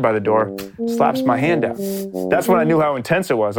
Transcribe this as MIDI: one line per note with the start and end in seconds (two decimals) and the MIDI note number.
0.23 0.65 43
0.79 1.07 58
1.12 1.40 60
1.44 1.71 46
1.77 2.07 55
2.13 2.40 42
2.46 2.71 58